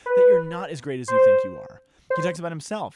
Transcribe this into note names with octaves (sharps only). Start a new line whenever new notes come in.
B4
C5
C5